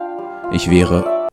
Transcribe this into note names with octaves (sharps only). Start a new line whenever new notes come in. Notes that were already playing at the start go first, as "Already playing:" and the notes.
Already playing: D4 F4 F5 G5
G3
F4
G3
C#5
D4 D5
E5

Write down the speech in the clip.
Ich wäre